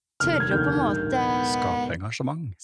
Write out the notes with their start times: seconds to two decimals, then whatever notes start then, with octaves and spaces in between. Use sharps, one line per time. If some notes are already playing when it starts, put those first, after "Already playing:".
0.20 F1 D#2 D3 F6
0.40 G#6
0.51 F1 D#2 D3 G6
0.82 A#1 G#2 D#3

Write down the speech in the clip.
tørre å på en måte Skape engasjement.